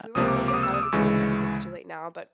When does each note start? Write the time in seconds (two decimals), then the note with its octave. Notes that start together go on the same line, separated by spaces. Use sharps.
0.15 C#2 C3 F3 A#3 D#6
0.28 D6
0.48 D6
0.54 D#6
0.63 E6
0.74 D#6
0.83 D6
0.92 D2 C#3 E3 G#3 C#6